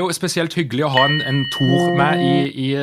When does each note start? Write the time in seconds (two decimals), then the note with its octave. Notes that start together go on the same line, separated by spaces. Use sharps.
0.94 A#6 F#7
1.64 F3
2.06 F3